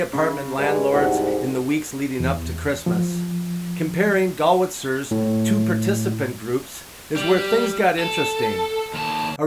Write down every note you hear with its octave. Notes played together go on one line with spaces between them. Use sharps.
C#3
G2 G#3
C2 G#2 F#4 F#5
E2
F3
A2
G3
A4
D#2 A5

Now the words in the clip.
apartment landlords in the weeks leading up to Christmas. Comparing Gollwitzer's two participant groups is where things got interesting. A